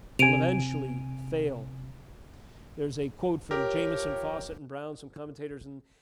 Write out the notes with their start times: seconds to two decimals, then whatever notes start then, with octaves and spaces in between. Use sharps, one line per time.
0.19 C3 G#5 D7 D#7 F7
3.51 F3 G4 A#4 C#5